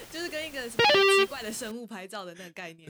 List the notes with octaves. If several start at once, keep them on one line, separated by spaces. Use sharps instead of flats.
A#4
G#5
D5
G4